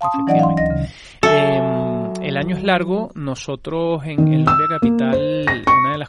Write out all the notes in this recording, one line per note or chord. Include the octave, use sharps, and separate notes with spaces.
F5 A5 C6 D#6
C#4
E3 F#3 D#4 D5 D#5 F#5
F5 C6
D2 D#5 A#6
C#3
F#3 A4 E5
D#3
E6
A#3
C5
A#6
C#6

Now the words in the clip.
efectivamente. Eh, el año es largo. Nosotros en, en, Lombia Capital, una de las